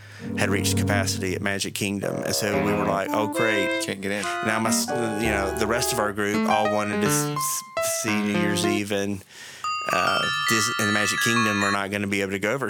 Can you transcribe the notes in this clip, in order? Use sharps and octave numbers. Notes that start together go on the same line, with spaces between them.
G2 C#3 A#3
C#2
E2 C#3
G#2
D4
E4 C5
F4 C6 D#6 F#6 B6
G3 A#3 D#5 F5 E6
D#3 C#4 G4 A4 D5 F#5 G#5 F#6
D2 E4 F#4 G4
G#4
A3
G5
D#5
G#3
D3
C6
E5
G#2
F3
F4
D#6
D6
F6
A6
B6
A6
E7
G#6
C#6
A#6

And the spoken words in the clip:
had reached capacity at Magic Kingdom. And so we were like, oh, great. Can't get in. Now, my, you know, the rest of our group all wanted to s- see New Year's Eve and uh, Dis- and the Magic Kingdom are not going to be able to go over.